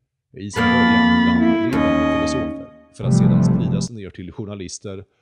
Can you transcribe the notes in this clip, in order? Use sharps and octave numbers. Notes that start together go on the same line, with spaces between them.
F2 A#3 B3 B5 A6
E4
D#2 C#4 D#5
G#1 C3 E3 F3 G3 A3